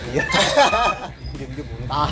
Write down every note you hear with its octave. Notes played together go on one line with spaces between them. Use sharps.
A5
C6
A6
A#6
D#6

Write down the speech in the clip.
Iya. diem, diem muntah.